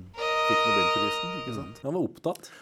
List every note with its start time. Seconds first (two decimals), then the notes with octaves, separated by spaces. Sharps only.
0.15 A#4 D#5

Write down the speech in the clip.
fikk nobelprisen. ikke sant? Han var opptatt.